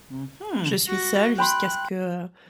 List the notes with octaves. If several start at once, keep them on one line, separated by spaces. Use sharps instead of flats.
F#4 A#6
G5 B5 C6 F#6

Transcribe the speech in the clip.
Mhm. Je suis seule jusqu'à ce que